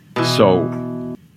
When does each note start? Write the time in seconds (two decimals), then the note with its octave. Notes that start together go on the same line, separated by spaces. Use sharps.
0.16 B2 E3